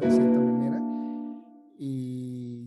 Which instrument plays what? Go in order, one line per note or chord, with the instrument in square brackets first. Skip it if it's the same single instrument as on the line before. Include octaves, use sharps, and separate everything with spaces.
[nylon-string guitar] A#3 D4 E4 F#4 B4